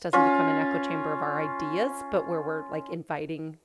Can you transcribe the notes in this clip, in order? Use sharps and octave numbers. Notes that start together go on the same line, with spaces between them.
C#4 F4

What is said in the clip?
doesn't become an echo chamber of our ideas, but where we're like inviting